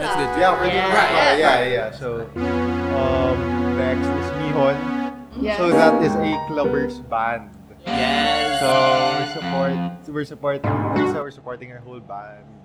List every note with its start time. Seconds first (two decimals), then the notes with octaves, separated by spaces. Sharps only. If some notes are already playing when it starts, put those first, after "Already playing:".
0.07 F#4 G#4 B4
0.89 E4 A4 F5 F#5 C6
1.43 A3 C#4 F#4 F5 G5 G#5
2.36 F2 B3 C#4 F4
5.71 A#3 B3 C#4 D#4 G4 A#4
6.02 D#2 G#2
6.32 A#5
6.64 G3 B3 A#4
7.87 G3 A#3 F5 F#5 F#6
8.24 C#5
8.67 D3 D5
9.42 F2
10.64 G1 D2 G#2
10.96 G2 F#4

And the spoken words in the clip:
That's good. yeah, for Yeah. the Right. yeah, yeah, yeah. So um, next is Mihon. Yes. So that is a clubbers band. yes So we support we're supporting Luisa, we're supporting her whole band,